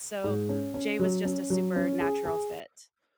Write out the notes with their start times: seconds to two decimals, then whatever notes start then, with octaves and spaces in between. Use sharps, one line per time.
0.24 G#2
0.49 C#4
0.74 C#4
1.00 F#3
1.25 C#4
1.50 F#3
1.76 C#4
2.00 G#4
2.25 G#4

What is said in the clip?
So Jay was just a super natural fit.